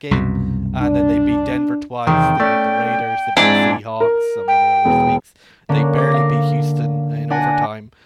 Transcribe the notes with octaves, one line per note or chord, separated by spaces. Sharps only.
C2 F#2 B2
D4
E2 C3 D#3 C4 G5
A3 C#4 D5
G#2 G#3 C4 D4 E4 G#5
A#4
G5
E1 B3 G#4
D3 A#3 C#4
D6 A#6
F5
D4 F#5 G#5 A#6